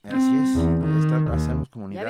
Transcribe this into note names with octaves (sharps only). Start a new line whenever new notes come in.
C4
E2
D#3
D#2